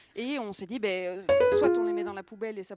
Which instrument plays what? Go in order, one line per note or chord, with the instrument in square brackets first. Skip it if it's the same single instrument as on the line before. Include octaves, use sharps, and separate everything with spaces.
[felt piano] C#5
B4
G#4
F4